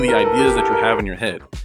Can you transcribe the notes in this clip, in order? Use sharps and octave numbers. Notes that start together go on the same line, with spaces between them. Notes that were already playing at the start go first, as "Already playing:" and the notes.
Already playing: D2 B4
A#4
A4
G4
A4
A#4